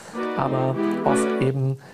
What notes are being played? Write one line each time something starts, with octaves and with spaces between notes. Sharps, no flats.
A#3 D#4 F#4 B4 D5
F3 A3 C4 D#4
E3 G#3 B3 E4 G4
A3 C#4 F#4 B4 D5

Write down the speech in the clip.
Aber oft eben